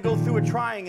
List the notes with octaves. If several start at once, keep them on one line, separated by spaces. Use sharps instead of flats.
A#2 D#3 F3